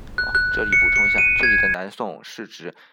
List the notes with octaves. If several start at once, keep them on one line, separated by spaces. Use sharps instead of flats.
F#6
F#6
C#7
C#7
D#7
G#6